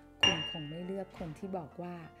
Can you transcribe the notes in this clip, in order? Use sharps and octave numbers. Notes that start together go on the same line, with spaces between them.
F7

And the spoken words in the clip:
คุณคงไม่เลือกคนที่บอกว่า